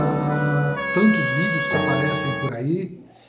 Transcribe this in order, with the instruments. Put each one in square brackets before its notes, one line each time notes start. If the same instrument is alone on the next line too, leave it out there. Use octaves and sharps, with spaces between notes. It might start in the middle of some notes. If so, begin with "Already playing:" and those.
Already playing: [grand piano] C#2 C#3 F#3 B3 D#4 [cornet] A4
[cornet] B4
C#5
[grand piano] F#2 D#3 A3 D#4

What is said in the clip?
tantos vídeos que aparecem por aí,